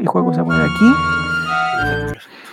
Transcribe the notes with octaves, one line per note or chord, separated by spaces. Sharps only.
B3
D#2 F3 C#6 F6
E2 D3 D#3
E5 F#5 D#6
A1 D3 G6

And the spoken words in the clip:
Y Juaco se va a poner aquí. El efecto, el efecto.